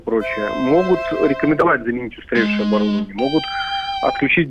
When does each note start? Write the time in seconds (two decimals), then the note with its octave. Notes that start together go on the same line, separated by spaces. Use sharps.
0.21 C5 E5
2.35 G#3
3.19 G5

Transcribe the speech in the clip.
прочее. Могут рекомендовать заменить устаревшее оборудование, могут отключить,